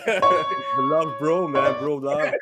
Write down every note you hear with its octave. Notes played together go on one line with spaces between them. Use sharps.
C#5
C#5
D5